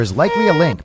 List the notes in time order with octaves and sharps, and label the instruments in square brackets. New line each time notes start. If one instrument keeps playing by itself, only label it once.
[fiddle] A#4